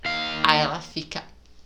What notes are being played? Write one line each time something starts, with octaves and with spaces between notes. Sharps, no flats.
D#2 F5